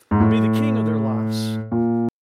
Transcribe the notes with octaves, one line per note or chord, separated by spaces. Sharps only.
G#2
A2
A#2